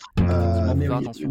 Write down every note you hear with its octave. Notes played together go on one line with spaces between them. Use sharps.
F2 F3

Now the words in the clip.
Donc, euh, mais, attention.